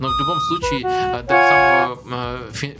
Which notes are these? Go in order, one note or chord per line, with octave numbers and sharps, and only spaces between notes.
D#6
B4
F#4
F4 C#5 F#5 G#5